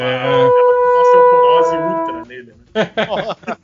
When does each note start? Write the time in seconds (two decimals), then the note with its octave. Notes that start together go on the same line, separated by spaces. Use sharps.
0.24 B4
0.69 B4
1.59 E4